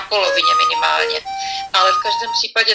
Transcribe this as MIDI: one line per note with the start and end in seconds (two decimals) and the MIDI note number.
0.25 0.40 73
0.42 0.71 87
0.72 0.98 82
0.98 1.18 70
1.25 1.65 79
1.79 2.03 87
2.04 2.22 82
2.26 2.37 82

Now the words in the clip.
polovině minimálně. Ale v každém případě